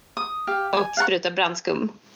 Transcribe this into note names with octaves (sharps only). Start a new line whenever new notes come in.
D#6
G4 F5
G#5
F5 F#5 A5 C#6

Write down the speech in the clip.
och sprutar brandskum